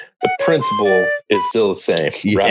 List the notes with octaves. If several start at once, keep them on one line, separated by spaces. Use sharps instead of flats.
F#5
C#5
C6
D5
B5